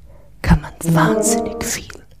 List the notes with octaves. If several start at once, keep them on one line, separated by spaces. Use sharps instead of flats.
E3
D#4
A3
G#3
A#3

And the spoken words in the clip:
kann man wahnsinnig viel